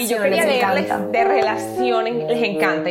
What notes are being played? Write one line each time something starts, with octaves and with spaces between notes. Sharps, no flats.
B1
G#2
G4
A2
F#4
D#3
D#3